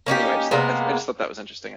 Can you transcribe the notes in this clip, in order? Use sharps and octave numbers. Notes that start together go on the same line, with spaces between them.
A#3 C#4 D#4 G4
C3 G#3 A#3 B3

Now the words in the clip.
Anyway, I just thought I, I, just thought that was interesting.